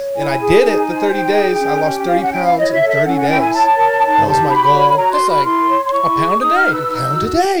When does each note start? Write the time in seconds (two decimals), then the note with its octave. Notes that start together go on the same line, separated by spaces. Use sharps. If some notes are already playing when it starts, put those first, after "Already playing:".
Already playing: C#5
0.16 E4 G#5
0.40 G#4
0.65 D#4
0.88 C5
1.12 D#4 G5
1.36 G#4
1.60 C#4
1.84 G4
2.08 C#4 F5
2.20 F#5
2.31 E4 G5
2.45 F5
2.56 C#5 D#5
2.71 E5
2.80 A4
2.88 E5
3.04 C#4 F#5
3.16 F#5
3.28 E4 G5
3.40 G#5
3.52 C#5 A5
3.76 A#4
4.01 D#4
4.25 G4
4.48 F#4 B5
4.72 C#5
4.96 F#4 A#5
5.12 C6
5.21 A#4
5.29 B5
5.44 E4 C6
5.68 C#5
5.84 C6
5.91 E4 C#6
6.16 G#4
6.40 D#4 D#6
6.55 F6
6.64 B4
6.72 E6
6.88 D#4
7.12 F#4
7.25 E6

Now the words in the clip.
and I did it. The thirty days, I lost thirty pounds in thirty days. That was my goal. That's like a pound a day. A pound a day.